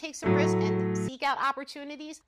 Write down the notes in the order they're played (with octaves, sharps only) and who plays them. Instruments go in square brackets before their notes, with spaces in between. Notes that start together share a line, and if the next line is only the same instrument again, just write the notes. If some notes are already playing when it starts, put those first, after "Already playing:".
[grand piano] A2 F#3 A3